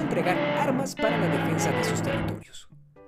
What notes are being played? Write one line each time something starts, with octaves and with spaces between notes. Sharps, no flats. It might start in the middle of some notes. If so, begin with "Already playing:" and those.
Already playing: E2 C#3 F#3
E4
D4
D4
G#2 E3 C#4
D4
C#4
G#4
B4
A4
C#5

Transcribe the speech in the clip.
entregar armas para la defensa de sus territorios.